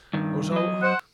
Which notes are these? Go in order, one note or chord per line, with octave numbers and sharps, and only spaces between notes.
G2 D#3
F#3 D#5
C5 F#5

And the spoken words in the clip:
og sá